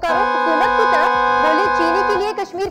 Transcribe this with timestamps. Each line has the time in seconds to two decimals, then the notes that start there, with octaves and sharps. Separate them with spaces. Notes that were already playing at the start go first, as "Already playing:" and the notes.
0.08 B3 C5 F#5 G#5